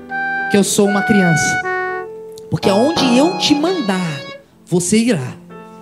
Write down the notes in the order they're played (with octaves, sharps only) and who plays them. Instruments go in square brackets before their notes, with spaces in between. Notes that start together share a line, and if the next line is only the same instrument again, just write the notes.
[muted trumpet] G5
F#5
F#4
[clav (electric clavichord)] A#2 [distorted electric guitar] G#5
[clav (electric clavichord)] D#3 F3 F#3
[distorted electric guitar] C#5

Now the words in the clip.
que eu sou uma criança, porque aonde eu te mandar, você irá,